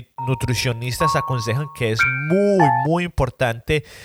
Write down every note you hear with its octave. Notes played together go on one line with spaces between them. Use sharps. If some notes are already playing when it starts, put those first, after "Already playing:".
A#5
A#5 C#6
F6 G6 C#7 D7
F5 G#5 A5 A6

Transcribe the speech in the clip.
nutricionistas aconsejan que es muy, muy importante